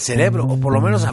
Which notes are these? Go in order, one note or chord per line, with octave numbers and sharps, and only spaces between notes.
A#2
C3
A2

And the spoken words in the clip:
cerebro, o por lo menos a